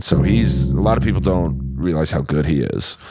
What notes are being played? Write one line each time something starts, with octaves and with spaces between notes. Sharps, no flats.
C2 C#3 F3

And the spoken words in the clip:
So he's a lot of people don't realize how good he is.